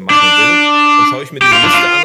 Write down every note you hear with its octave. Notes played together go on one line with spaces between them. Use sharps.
D4
G4
F4
D4
F4